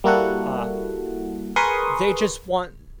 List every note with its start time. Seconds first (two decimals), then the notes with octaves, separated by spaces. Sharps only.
0.04 G3 A#3 E4 F#4 A4 F#5
1.56 G#4 A#4 B4 C6 C#6 D#6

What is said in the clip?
Uh, they just want